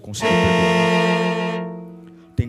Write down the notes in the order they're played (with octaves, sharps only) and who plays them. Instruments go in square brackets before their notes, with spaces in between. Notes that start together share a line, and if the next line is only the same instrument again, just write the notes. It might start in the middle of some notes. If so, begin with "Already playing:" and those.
[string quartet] F3 A3 A#4